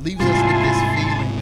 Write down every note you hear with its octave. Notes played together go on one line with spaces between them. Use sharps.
G#2 C3 G3 E4 F4 G#5 A5 C6